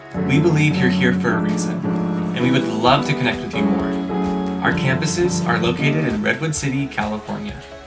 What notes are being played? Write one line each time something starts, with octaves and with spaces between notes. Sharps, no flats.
F#2 D3 F#3 A3
F#2 D3 F#3 A3
G#2 F3 A3 D4
G#2 F3 A3 D4
E3 G3 B3 E4
E3 G3 B3 E4
F#3 A3 C#4 E4 G#4
F#3 A3 C#4 E4 G#4
G2 D3 F3
G2 D3 F3
D3 G3 A#3 D#4 G4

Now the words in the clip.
We believe you're here for a reason and we would love to connect with you more. Our campuses are located in Redwood City, California.